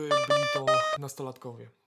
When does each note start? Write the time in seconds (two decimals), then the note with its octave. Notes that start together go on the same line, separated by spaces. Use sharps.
0.11 D5 D6
0.30 D5 D6
0.67 D#5 D#6